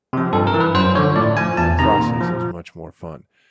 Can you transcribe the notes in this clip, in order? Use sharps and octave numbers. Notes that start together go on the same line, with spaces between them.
C3 F3
G2 A4
A#4
E3
B4
F#2 C5
D3 F3 C#5
A2 D5
F3 G#5
E2 A5
C3 D#3 A#5
A#2
F3